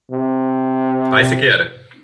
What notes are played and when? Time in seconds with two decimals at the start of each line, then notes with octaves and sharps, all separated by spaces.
0.12 C3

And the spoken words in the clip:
Vai, Siqueira.